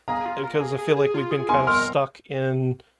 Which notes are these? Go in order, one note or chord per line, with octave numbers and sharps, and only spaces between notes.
G#4 F5 A#5
F4
A#4
G#4
G#4
G#4
F4
G#4
A#4 G#5 C6
A#4 C6 F6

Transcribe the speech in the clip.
because I feel like we've been kind of stuck in